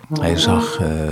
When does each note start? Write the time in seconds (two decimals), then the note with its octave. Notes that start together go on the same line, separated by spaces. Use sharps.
0.10 D#3
0.18 D3
0.26 C#3
0.34 E3
0.42 A#3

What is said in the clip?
hij, zag, uh,